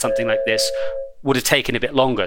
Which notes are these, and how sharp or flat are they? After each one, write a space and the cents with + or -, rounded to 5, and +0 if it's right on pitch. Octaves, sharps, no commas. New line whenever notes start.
A#4 +5 C#5 -40 E5 +0